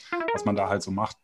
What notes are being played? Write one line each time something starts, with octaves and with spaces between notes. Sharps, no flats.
F4
E4
A#4
G#4